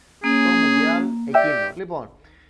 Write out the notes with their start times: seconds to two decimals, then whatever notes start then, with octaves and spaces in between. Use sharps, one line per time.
0.24 A#3 C#4 G#4
1.34 G4 D5 E5 G5 E6